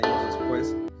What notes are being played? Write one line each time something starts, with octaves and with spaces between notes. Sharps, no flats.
A3 D4 G4
E4 A4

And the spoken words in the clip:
años después,